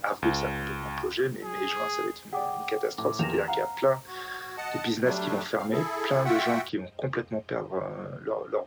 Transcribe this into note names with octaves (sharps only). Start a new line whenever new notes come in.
C#2
G#4
G#4 D5 F#5 G5 D6
A2 D6
E2 A#3 G4 A#6 E7 F7
F5 F#5 A#5
F#4
D#5 F#5 A5
F#3 G3 A3 D4
C4 F5
E4 G#4 A4
F4 F#4 E5 F#5 G5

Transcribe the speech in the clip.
Avril, ça a complètement plongé. Mais mai, juin, ça va être une, catastrophe. C'est-à-dire qu'il y a plein de business qui vont fermer, plein de gens qui vont complètement perdre euh, leur, leur,